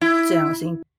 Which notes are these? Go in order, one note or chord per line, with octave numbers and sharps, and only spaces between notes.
E4